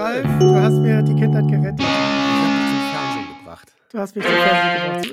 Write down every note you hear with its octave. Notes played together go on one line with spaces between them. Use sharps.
D2
F#4
C#4 D#5
F3